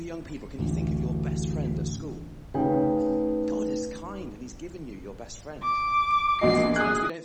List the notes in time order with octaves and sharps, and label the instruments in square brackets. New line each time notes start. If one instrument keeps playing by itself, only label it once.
[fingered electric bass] A1 D2
[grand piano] C#3 C#4 G5 [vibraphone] A3 D#4 B4
[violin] D6
[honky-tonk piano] A#1 F#4 D#5 [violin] C7
[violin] G#4 [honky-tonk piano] D#6 F#6